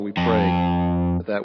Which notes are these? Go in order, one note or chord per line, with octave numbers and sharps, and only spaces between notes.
F2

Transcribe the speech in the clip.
we pray that that